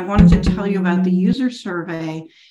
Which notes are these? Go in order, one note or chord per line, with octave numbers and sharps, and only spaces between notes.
F3
F#3
F#3